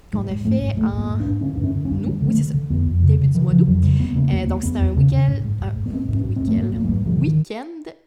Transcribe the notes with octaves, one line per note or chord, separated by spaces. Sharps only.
G#2 G#3
G#2
G#2 A3
G#2
G#2 A3
G#2
A#3
G#2
D4
G#2
D3 C#4
G2 D4
C#4
D3
C#4
G2
D3 G#3
D3
A3
D3
D3
F2 B3
F2
C#3
C#3
C#3 E3
C#3 F3
F2 F#3
C#3 G3
E2 B3
C#3 A#3
E2 A#3
E2 A#3
E2 B3
E2
C#3
C#3
G#2
G#2
G#2
G#2
B3
G#2 C4
G#2
C#4
G#2
C4
G#2
A3
G#2 A#3
G#2 A#3
G#3
G#2 G3
G#2 E3
D3
D#3